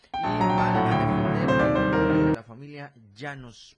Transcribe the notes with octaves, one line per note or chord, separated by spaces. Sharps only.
G5
A#1 A5
F#3 A#5
G5
A#1 A5
A2 F#5
D2 G5
F#3
D2
C3
C5
D#2 D5
G3 C5
D#2 A#4
D#3